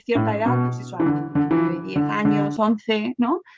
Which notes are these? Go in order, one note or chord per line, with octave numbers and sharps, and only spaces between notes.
A2
B2
E3
D3
D3
E3
D3
D3